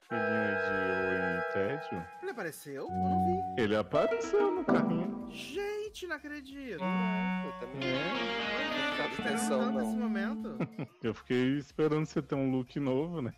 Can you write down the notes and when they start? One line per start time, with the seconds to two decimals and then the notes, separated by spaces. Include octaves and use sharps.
0.11 A#4 B4 E5 G5 G#5
2.87 F#2 F#5
3.95 E5
4.11 A#4
4.23 E4
4.40 D#4
4.68 C#3 G3 A3 B3 E4 G4
6.80 F#3
7.82 F4
7.94 C#4
8.15 A#3
8.40 G#3
8.58 D#4
8.72 D4
8.92 A4
9.19 A3 F#5